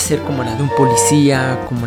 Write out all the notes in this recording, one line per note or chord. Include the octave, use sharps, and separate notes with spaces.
G3 E4
E3 D4 E4
A#2 A#3 C#5 D5 A#5
D#3 F3 F#3 G#3 B3 D#4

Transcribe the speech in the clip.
ser como la de un policía, como